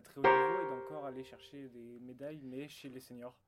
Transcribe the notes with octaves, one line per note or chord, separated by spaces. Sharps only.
G4 A#4 C5 C#5